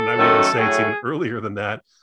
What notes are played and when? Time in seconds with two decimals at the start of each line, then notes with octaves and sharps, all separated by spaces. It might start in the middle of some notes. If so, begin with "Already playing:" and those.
Already playing: A4
0.17 F#2 D#3 F#3 A3
0.56 A2 F#3 A3 G#4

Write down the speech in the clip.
And I would even say it's even earlier than that.